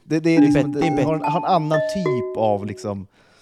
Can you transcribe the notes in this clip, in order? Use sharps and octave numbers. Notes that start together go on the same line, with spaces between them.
D4
G5
A5
D#5
F#4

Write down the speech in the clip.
Det, det, är är liksom, det det har, en, har en annan typ av liksom,